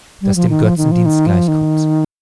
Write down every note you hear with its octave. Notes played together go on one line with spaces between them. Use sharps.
G3
F3
D#3
F3
D#3
F3
D#3
F3
D#3